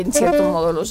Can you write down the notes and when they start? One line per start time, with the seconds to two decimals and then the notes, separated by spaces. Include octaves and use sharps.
0.15 D4
0.21 A#3
0.26 F4
0.32 D4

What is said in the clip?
en cierto modo los